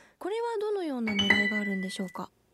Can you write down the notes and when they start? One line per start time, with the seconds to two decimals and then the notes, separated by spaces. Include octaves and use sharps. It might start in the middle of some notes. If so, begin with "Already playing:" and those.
1.07 C#7
1.19 F#7
1.30 B6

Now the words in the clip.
これはどのような狙いがあるんでしょうか？